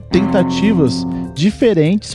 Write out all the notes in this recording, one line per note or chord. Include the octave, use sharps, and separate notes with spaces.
F2 C3 F#3